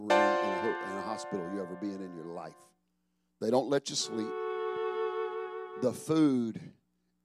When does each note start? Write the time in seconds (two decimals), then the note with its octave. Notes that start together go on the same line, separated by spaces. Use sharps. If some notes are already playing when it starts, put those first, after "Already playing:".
0.10 F4 C5 D5 F#5 A5
4.04 F#4 A4